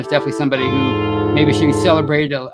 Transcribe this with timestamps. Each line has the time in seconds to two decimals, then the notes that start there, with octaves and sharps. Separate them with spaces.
0.01 E4 G4 A4
0.57 E2 G#2 F4 A4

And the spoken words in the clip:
is definitely somebody who maybe should be celebrated a,